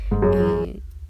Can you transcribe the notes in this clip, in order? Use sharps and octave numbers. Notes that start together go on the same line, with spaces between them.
G#2
F#2 G#4